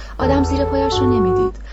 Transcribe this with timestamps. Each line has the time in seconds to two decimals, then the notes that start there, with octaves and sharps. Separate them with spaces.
0.21 E2 A4
0.92 G2 F#4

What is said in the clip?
آدم زیر پایش را نمی‌دید.